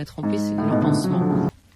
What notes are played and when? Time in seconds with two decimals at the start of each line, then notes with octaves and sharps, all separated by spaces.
0.23 G#2
0.58 A2
0.71 G#2 B2
0.82 B2 D3
1.04 F#3
1.13 F3
1.21 D3
1.30 A2 C#3